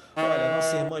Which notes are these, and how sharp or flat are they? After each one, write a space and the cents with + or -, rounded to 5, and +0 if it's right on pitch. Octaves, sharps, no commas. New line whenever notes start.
E3 -45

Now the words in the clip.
Olha, nossa irmã